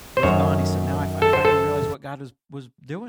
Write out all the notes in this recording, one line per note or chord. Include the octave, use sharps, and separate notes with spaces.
C5
F#2 D#3 A3 C#5
A4
C5
A4